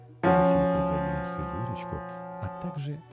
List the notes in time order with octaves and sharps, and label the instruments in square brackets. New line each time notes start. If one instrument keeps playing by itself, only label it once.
[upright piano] F3 C#4 F#4